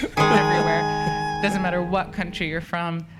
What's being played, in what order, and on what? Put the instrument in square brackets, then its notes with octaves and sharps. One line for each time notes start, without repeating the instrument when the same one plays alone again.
[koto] D#3 G#3 [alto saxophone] G#5